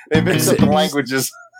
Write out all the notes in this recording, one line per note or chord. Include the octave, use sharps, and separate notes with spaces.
A#1
B2 D#3
C2 G2 A#3
F#3